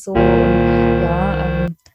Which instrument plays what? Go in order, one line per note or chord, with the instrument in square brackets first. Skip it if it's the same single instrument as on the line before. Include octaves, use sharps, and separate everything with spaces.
[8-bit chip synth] C2 D#3 C5 [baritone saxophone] A#2